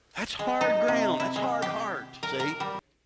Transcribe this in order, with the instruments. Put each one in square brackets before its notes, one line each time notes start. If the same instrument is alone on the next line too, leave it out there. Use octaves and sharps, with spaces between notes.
[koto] G#3
D#4
C3
E4
G#3
G4
A#4
A#4
G3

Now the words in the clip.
That's hard ground. That's hard heart, see?